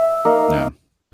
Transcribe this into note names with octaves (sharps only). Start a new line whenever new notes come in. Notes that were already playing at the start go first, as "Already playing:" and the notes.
Already playing: E5
A#3 D#4